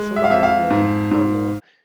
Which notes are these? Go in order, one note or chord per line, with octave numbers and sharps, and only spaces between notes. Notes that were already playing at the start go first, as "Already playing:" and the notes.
Already playing: G#3
E5
F5
F2 E5
F5
G#2
G#2